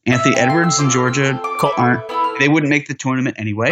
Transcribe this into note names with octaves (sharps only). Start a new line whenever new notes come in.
E5
C4 F4 A4 E5
C6
E6
C4 F4 A4 D6
F6
E6
C4 F4 A4
D6
B3 E4 A4
B3 E4 A4 E6
F6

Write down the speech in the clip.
Anthony Edwards in Georgia, Cole, aren't. They wouldn't make the tournament anyway.